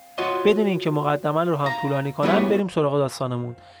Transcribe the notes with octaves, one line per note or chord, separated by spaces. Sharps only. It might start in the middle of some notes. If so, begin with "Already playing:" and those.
F4 F#4 C#5 D#5 C6
F5 A#5
F#3 G3 B3 E4 G#4 C#5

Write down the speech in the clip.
بدون اینکه مقدمه رو هم طولانی کنم بریم سراغ داستانمون.